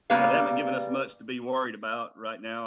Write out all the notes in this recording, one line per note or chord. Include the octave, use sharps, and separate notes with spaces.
C#3 G3 A#3 B3 B4 F5